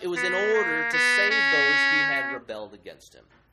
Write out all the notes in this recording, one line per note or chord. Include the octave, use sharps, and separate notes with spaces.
B3
A#3
B3
C#4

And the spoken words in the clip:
It was in order to save those who had rebelled against him,